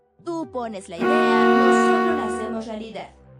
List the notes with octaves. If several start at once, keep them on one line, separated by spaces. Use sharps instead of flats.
A#3 F#4